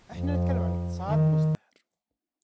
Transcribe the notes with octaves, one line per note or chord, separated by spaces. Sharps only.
F2
D#3